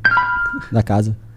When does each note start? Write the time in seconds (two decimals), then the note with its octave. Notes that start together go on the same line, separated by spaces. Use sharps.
0.05 G6
0.11 F6
0.17 B5
0.23 F6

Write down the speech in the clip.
da casa.